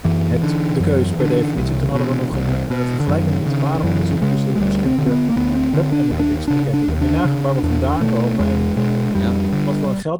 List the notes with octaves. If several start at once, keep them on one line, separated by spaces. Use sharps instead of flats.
F#2 E3
D3
F#2
D3
C2
B2
C2
B2
D3
F#2 D#3
C#3
D#3
F#2 E3
C#3 G#3
G#3
D2 G3
C4
D3
C4
B3
A#3
D2 B3
C4
D3 C4
D4
D#2
D4
C#3 D4
D4
D#2
D4
C#3
E2 D4
B2 A3
E2 G#3
B2 G#3
F2 G3
D3